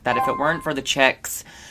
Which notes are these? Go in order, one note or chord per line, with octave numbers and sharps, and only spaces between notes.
C6
G5
C6